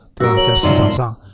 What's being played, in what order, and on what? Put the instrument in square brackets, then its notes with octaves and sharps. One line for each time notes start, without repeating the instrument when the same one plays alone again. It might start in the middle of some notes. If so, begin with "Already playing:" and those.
[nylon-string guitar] F#4 A#4 [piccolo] E6
[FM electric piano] C#5 [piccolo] F#7
[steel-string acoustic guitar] G2 C3 F3 [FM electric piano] D#4 [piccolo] C6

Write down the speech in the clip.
对吧？在市场上，